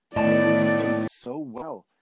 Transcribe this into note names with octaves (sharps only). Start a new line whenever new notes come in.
A2 D#3 A3 B3 D5 D#5 A5